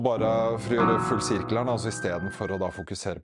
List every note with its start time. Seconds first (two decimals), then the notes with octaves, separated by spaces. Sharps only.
0.17 C2 A#2 C5
0.78 B1 A#2 D3 E3 F#3 D#6
1.86 G6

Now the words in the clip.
bare for å gjøre full sirkel her, altså istedenfor å da fokusere